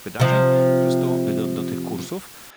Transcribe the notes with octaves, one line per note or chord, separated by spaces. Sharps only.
C3 F3